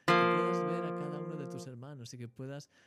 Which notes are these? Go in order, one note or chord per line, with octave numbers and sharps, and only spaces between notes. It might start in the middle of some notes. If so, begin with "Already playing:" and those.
F3 A#3